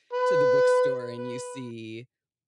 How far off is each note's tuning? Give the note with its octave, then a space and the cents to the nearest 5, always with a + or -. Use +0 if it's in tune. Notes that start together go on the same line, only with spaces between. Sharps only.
B4 +25
B4 +0